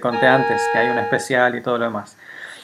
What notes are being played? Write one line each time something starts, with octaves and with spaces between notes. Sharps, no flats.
A#4 G#5